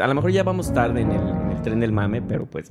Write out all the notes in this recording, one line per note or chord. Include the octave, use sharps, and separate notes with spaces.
A1
A#1 E2 C#4
F#2 A#2 D#3 F3 F#3
A#1 A3
F#1 G#2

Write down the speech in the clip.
A lo mejor ya vamos tarde en el, en el tren del mame, pero pues